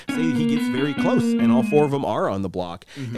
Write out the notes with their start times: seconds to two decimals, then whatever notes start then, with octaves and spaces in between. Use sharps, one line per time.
0.09 C#4
0.15 B3
0.35 A#3
0.57 B3
0.77 C#4
0.98 B3
1.18 A#3
1.39 A#3
1.60 G#3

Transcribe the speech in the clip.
Say he gets very close and all four of them are on the block Mm-hmm.